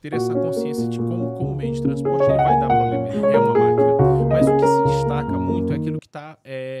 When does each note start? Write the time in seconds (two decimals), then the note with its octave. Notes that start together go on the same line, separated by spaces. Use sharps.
0.12 A#2 F#4
0.35 C#4
0.56 A#3
0.77 A#2
0.99 A#2
1.20 C#4
1.41 C#2
1.62 A#3
1.85 C#3
2.05 C#4 G#4
2.20 C#5
2.27 C#2 D#5
2.39 F#5
2.48 A#3 G#5
2.70 A#2 F#5
2.91 C#4
3.13 G#3
3.23 C#5
3.34 A#2 A#4
3.55 A#2 G#4
3.78 C#4 G#4
3.99 C#2 F#4
4.19 A#3
4.31 D#5
4.41 C#3
4.47 G#4
4.62 C#4 A#4
4.84 C#2
5.06 A#3
5.28 F#2
5.48 A#3
5.69 D#3